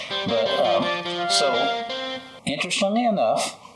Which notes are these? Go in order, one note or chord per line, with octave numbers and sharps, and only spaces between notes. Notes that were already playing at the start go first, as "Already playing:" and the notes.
G3 C5
A#3
G3 C5
F3
F3 D5
F3
F5
G3
A#3
C4